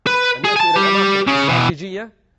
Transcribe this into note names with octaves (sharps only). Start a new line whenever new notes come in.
B4
G#4
G#5 A5
G3 G4
C#3 C#4
B2 E3